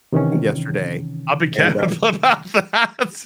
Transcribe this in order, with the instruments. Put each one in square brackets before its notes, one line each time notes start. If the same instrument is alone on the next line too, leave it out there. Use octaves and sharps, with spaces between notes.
[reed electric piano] C3 D#3 E3 C#4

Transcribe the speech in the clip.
yesterday. I'll be and, uh, careful about that.